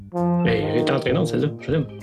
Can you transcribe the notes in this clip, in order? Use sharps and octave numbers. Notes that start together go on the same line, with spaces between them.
F3
D#3
A#2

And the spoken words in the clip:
Ben, elle est entraînante, celle-là. Je l'aime.